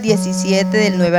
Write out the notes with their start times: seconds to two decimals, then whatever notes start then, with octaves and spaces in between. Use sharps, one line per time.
0.08 E3
0.15 F#3